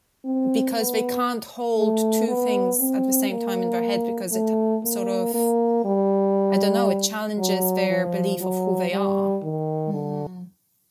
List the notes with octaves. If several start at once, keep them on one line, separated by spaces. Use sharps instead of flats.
C4
B3
A3
B3
C4
A#3
A3
A#3
A#3
G3
F#3
F3
F#3
G3
D#3
D3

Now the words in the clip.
because they can't hold two things at the same time in their head because it sort of, I don't know, it challenges their belief of who they are. Mm.